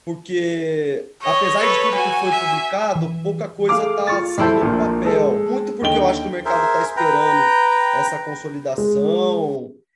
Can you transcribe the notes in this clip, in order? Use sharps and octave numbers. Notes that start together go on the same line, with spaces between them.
C#5 D#5
A4 B4
F#4 G#5
E5
E3
A3 G#4 F5 D6
F4 C#6 A6
F2 A3 E4 C5 A5 G6
A#1 A#2 A#3 D4
G#3 A4
D#2 D3 D#5 G5 G7
G#4 A#4 C5 E5
B4 G5 A#5
G#3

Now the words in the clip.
Porque, apesar de tudo que foi publicado, pouca coisa está saindo do papel. Muito porque eu acho que o mercado está esperando essa consolidação,